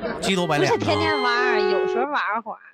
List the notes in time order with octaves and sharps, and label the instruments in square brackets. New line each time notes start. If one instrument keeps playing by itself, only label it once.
[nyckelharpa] G4
G#4 C6
F#4 G#4